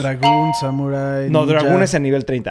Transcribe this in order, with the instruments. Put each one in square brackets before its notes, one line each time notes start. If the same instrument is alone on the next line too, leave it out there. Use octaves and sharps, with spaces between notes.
[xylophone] F5 A#5 F#7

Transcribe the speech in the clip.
Dragoon, Samurai. no, dragón es en nivel 30.